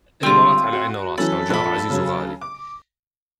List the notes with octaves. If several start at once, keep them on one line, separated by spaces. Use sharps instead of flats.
D3 G3 G#3 C4 F4
F#4
E3 F#3 C#4 A4 B5
A#1 F2 A4 B5
C#3 F#3
D6